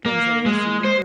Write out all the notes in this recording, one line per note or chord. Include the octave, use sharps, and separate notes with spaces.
A#3
G#3
C5